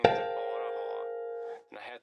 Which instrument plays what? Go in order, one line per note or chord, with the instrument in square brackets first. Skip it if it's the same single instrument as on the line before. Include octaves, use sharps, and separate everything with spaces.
[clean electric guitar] G#4 A#4 C5 F5 G5 A5